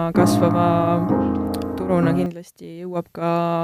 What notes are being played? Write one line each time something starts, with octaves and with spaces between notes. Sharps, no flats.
A#1 G#2 F3 G#3
F2 D#3 G#3 C4 D#4
C#3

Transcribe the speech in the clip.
kasvava turuna kindlasti jõuab ka